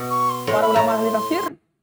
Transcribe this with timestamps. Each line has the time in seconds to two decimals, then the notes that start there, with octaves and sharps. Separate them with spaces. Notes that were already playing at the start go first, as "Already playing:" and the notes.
Already playing: B2
0.10 C#6
0.30 C6
0.47 A2 C6
0.62 B5
0.75 A2 A#5
0.89 C6